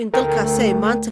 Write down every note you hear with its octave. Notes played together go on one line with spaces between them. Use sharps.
D2 A3 A#4 G5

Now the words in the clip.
in dalkaasi ay maanta